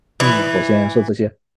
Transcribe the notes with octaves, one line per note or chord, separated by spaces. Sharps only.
E3